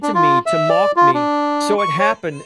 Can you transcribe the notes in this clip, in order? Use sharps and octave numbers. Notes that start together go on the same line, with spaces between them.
D4
F4
E5
D5
F4
D4
C#6
C#5